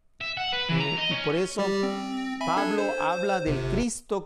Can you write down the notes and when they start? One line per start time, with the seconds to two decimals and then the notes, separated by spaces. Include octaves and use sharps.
0.21 E5
0.37 F#5
0.53 B4
0.69 E3
0.80 A#5
0.98 D#5
1.11 C#4
1.59 G3 G4 D5
1.83 C4
2.41 E5 G#5 B5
2.56 D4 A4 G#6
2.78 C5
3.47 G1 C3